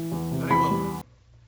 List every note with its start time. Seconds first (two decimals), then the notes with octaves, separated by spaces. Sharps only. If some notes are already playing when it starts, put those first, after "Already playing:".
Already playing: E3
0.12 E2
0.31 C3
0.50 E2 B5
0.70 G3